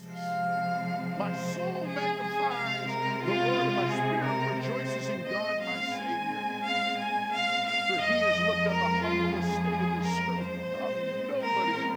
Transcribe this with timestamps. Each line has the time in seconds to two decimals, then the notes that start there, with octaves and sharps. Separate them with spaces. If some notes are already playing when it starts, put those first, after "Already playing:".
Already playing: C3 F3 G#3 C4
0.14 F5
1.16 C5
1.85 G#4
2.19 G#4
2.52 C3 G#3 C4 F5
2.87 A#4
3.21 F4
3.89 G#4
4.24 A#4
4.57 C5
5.25 A#2 G#3 C4 D#5
5.60 F5
5.94 G#5
6.62 F5
6.96 G#5
7.31 F5
7.64 F5
7.98 F2 F3 G#3 D#5
8.67 A#4
9.01 F4
9.35 G#4
10.04 A#4
10.38 C5
10.72 A#2 G#3 C4
11.40 A#4